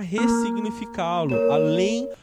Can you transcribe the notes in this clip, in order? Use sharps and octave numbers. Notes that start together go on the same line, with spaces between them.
A#3 F6
A#4 C#5 E7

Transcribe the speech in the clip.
ressignificá-lo, além